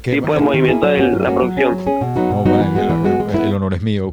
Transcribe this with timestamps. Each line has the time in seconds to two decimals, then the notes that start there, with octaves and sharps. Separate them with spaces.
0.24 D#3
0.38 A#3 E4 G#4
0.54 D#3
0.68 A#3 E4 G#4
0.83 F#3
0.97 A#3 C#4 F#4
1.12 F#3
1.27 A#3 C#4 F#4
1.42 F#3
1.57 C#4 G#4
1.72 F#3
1.87 C#4 G#4
2.01 B2
2.16 F#3 B3 D#4 F#4
2.31 B2
2.45 F#3 B3 D#4 F#4
2.60 E3
2.75 G#3 B3 F#4
2.89 E3
3.05 G#3 B3 F#4
3.20 G#3
3.34 B3 E4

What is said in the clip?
que tipo de eh, movimiento de la producción. No, man, el, el honor es mío.